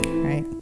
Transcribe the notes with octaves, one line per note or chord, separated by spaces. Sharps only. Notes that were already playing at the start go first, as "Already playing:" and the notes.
Already playing: E3 A3 C4
E4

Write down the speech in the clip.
Right.